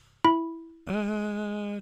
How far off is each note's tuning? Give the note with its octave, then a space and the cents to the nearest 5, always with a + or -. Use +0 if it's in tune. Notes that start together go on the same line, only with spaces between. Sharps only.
E4 +0 B5 -5